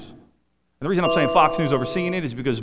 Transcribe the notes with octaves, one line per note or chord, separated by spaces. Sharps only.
E4 B4 E5 C6 D6 F7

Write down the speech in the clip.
And the reason I'm saying Fox News over CNN is because